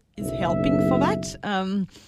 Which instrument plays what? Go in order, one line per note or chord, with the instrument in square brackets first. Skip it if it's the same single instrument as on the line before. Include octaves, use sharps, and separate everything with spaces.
[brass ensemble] F#1 B1 E5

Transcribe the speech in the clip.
is helping for that. Um,